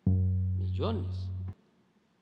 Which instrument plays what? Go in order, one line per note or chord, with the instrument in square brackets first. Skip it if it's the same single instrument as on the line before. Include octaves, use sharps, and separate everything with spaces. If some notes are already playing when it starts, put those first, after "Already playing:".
[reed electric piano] F#2